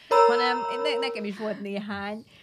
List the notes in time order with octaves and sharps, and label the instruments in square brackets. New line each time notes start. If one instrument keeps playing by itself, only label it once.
[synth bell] A#4 C#5 A#5 B5 E6